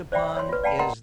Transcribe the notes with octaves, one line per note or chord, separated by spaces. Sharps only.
C5 D5 E5 G5 B5
C#5 C6
F4 B4
D5 F5 G5 A5 B5
A#4 D#5 F#5 A#5 C6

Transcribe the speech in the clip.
upon is